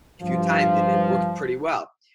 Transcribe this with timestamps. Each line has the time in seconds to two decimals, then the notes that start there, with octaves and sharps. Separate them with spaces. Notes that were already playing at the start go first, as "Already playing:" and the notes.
0.22 G2 F3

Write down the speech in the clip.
a few times and it worked pretty well.